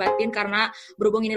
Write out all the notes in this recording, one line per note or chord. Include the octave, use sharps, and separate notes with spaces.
G#4 C5